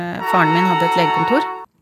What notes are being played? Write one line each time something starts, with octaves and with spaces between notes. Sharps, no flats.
E4 F#4 A4 A#5